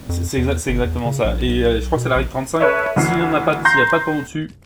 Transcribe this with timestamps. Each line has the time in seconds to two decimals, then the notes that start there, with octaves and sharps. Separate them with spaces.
0.09 F2
0.38 E2
0.69 G1
0.85 E2
1.05 C#3
1.25 A#1
1.48 B1
1.96 B2
2.16 A#1
2.60 A4 B4 C#5 E5
2.96 D2 E3 C7
3.65 A#5 C6 G6 A#6 C7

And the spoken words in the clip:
C'est exa exactement ça. Et euh, je crois que c'est la règle 35. S'il n'y en a pas, s'il n'y a pas de porno dessus,